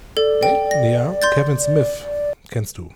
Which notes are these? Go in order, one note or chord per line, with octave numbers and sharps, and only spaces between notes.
A4 D5
G5
A#6
C6 G6 A6